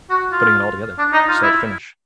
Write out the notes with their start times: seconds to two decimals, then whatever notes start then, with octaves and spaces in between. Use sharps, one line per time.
0.10 F#4
0.32 F4
0.98 D4
1.13 D#4
1.28 F4
1.43 E4